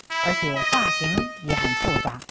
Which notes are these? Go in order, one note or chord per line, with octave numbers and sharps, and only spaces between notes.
E4
D#5
A4